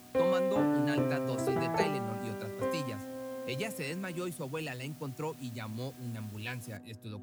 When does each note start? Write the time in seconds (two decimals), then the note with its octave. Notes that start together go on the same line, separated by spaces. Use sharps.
0.15 C4 C5
0.56 D3 D4
0.97 C3 C4
1.38 E4
1.47 G4
1.56 E3 E4
1.74 A4
1.80 G3 G4
2.61 C4 C5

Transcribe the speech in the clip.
tomando una alta dosis de Tylenol y otras pastillas. Ella se desmayó y su abuela la encontró y llamó una ambulancia, esto es lo